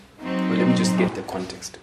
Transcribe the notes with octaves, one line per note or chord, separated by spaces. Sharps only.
F#3 C4 D#4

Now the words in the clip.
well, let me just get the context.